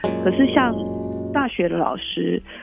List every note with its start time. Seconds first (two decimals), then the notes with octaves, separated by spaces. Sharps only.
0.04 F#2 A#2 C#3 F#3 G#3